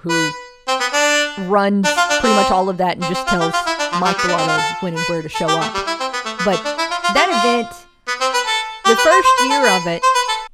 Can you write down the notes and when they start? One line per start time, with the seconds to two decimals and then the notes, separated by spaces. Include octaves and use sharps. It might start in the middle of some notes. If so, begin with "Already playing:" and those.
0.09 B4
0.68 C4
0.80 B3
0.93 D4
1.85 D4
1.97 F4
2.10 D4
2.24 C4
3.02 C4
3.14 C4
3.27 F4
3.41 G4
3.53 F4
3.67 E4
3.79 D4
3.92 F3
4.05 G3
4.19 B3
4.28 D4
4.38 C4
4.48 F4
4.57 A4
4.96 B4
5.35 A4
5.48 G4
5.61 A3
5.74 G3
5.87 E4
6.00 C4
6.13 B3
6.26 A3
6.39 B3
6.52 A3
6.65 D4
6.79 E4
6.91 F4
7.04 F4
7.17 G4
7.30 F4
8.08 B3
8.21 C4
8.34 B4
8.47 A4
8.86 G4
8.98 B4
9.11 C5
9.25 C5
9.38 B4
9.51 A4
9.63 B4
10.03 C5
10.15 B4
10.29 A4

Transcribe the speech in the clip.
who runs pretty much all of that and just tells Mike Balado when and where to show up. But that event, the first year of it,